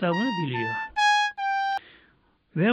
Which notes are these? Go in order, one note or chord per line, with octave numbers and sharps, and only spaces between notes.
A#5
A5
G#5
G5